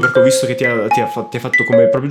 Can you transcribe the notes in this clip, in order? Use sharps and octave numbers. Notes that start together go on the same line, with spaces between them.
F6
C5
B6
G#5
B6
C#5